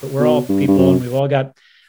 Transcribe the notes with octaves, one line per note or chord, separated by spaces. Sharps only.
B2
G2
G2
F#2